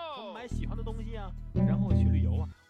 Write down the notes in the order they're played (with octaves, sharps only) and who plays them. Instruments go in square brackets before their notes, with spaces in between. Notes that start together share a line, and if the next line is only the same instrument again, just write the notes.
[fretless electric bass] D#1
D#1 B2 F#3 G3
E2 A#2 G3